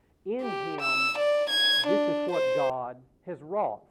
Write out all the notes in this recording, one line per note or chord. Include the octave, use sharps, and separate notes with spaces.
G4
E6
D5
G#6
D4
C5